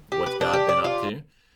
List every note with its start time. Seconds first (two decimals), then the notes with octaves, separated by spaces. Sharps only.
0.12 G4
0.26 B4
0.41 D4
0.53 G4
0.69 D5
0.84 F4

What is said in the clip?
What's God been up to?